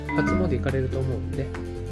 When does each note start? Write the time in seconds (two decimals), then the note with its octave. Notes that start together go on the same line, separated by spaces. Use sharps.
0.09 D4
0.18 G#3
0.27 G3